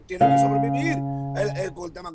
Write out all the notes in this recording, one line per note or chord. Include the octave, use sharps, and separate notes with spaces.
C#3 F5